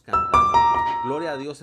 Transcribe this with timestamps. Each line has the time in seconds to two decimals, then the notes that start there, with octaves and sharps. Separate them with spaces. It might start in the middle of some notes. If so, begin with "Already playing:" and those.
0.13 E6
0.34 D6
0.54 A#5
0.74 A#5